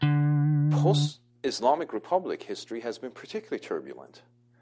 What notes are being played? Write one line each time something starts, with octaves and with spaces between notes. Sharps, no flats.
D3